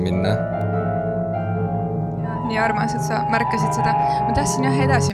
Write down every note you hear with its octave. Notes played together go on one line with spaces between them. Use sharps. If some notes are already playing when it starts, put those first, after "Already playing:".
Already playing: A1
A#3 D5 E5
F#5
F3 D#5 F5
G#2 F5 G5
A1 E5 F#5
A#3
F3
G#2 F5 G5
A1
A#3
D#3
C3
B5
C2 A#5
A5
G#3 F#5 G#5
D#3
C3
C2 G#5 A#5
G#3 A5 B5
G5 A5
D#3
F5 G5
C3 G#5 A#5
C2
G#3
A#5
F3 A5 B5
C#3
F#2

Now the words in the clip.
minna jah, nii armas, et sa märkasid seda. ma tahtsin jah edasi